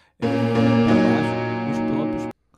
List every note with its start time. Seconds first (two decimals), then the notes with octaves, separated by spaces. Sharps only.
0.22 A#2 A#3 C#4
0.55 A#2 A#3 C#4
0.87 A#2 F#3 D#4